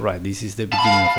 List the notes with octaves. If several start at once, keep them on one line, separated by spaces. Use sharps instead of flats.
A5
B5
F5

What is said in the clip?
right. This is the beginning of